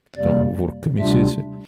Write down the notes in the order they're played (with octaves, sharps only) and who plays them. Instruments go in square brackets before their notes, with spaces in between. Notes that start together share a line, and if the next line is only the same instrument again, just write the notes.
[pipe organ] F2 C3 G3 A#3 D5
D2 C3 G3 D4 F4 E5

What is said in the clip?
там в оргкомитете